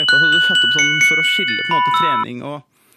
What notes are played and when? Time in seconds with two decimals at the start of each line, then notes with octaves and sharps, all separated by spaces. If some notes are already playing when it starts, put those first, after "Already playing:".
Already playing: F#7
0.09 F#6
0.32 F#7
0.55 F#7
0.79 C#7
1.01 C#7
1.25 F#7
1.48 A6
1.71 B5
1.94 E6